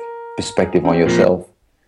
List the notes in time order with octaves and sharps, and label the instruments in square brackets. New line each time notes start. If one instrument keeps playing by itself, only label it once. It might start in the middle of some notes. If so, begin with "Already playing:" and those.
Already playing: [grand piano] A#4
G#4
C4
[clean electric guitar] A#2 F3 A#3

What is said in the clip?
perspective on yourself